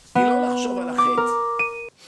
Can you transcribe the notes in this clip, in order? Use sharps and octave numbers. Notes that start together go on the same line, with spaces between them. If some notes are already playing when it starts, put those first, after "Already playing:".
B3
D6
A#4
D#7